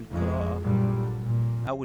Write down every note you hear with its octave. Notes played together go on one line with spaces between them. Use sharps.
F2 G#3
G2 A#2 F#3 G3
A#2